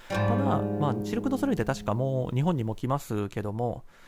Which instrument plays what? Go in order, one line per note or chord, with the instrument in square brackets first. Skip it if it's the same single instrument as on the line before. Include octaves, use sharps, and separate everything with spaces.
[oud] G#2 F3 G3